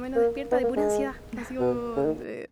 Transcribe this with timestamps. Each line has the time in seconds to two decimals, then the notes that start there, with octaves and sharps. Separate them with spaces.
0.16 A#3
0.52 B3
0.64 A#3
0.77 G#3
1.60 B2
1.97 C#3
2.05 D#3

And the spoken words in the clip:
menos despierta de pura ansiedad, así como de,